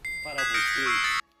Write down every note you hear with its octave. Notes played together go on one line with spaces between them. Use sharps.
C7
D#6 F#6 G#6 B6 E7
D#6 F6 G6 A#6 C#7 D7
C#6 E6 G#6 C7
D#6 A6 C7 C#7